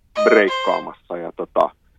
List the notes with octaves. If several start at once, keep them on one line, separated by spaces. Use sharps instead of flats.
D#5
C5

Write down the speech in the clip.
breikkaamassa ja tota,